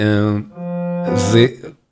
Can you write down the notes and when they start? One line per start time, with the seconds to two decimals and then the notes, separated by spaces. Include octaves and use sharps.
0.54 F3
1.07 B3